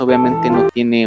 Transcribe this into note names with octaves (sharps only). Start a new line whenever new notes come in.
A4
E3
A4
F4
G4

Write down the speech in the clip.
obviamente no tiene